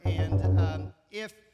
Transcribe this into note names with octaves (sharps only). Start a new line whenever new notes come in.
F#2
F#2
G2
F#2
G2
F#2